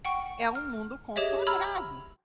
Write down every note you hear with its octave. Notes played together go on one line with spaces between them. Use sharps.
F#5 G5 C#6
F6
G4 G#4 C#5 D#5 E5
A#5 B5 E6 F6 G#6